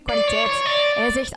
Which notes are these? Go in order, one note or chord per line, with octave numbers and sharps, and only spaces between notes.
D5
C#5
C#5
D5